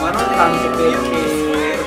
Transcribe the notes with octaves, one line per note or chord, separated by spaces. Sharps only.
B2 G4 D5 E5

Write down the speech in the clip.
ma non tanto perché ho